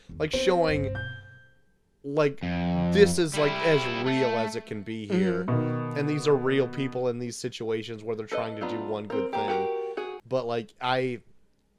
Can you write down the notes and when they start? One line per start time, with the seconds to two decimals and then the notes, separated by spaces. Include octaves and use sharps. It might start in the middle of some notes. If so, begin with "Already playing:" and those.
0.09 E2 D#3
0.33 B3 C4
0.67 G1 C2
0.95 B2 G6
2.43 F2
3.34 G3 E4
4.06 A3
5.48 B2 D#3
8.32 A4 B4 D#5
8.61 F#3 B3 D4 F4
9.10 C4 A#4
9.33 A#3 G4
9.48 F#4 G4 A#4
9.97 F#4 G#4